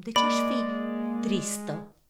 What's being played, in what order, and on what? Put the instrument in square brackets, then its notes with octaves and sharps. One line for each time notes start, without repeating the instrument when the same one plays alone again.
[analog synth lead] G#3 [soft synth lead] A#3 [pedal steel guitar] D5 [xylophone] B5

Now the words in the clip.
De ce aș fi tristă?